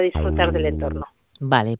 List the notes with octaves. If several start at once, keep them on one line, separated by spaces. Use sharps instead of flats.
D#2